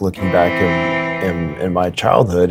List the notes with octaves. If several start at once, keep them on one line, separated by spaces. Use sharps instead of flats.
E3 C4